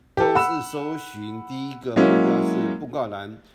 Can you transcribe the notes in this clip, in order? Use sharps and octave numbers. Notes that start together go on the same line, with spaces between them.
G4 A4
F#5 B5 E6 E7
F#3 G#3 A#3 C#4 E4